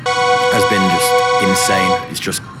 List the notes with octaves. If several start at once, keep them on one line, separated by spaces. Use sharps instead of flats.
B4 F#5 C#6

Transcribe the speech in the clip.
has been just insane. It's just